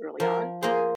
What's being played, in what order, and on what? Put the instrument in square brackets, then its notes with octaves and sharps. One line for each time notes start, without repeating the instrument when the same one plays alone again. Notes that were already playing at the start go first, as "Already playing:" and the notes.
[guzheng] F3 [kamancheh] A#4
[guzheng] A#3 F4 C5 [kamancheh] G#4